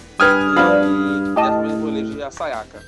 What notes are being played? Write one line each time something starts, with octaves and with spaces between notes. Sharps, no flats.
G2 B4 G5 G#5 D#6 F6 G#6
F3 B3 D4 F5 B5
A2 G4 D#5 A5